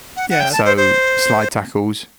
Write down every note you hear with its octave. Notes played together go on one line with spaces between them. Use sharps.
F#5
F#5
G5
A5
C5
C5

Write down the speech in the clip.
yeah, so slide tackles.